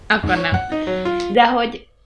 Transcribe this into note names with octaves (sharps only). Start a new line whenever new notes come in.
G#2
C#5
F#5
D#4
F#3
F4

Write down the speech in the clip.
Akkor nem. De hogy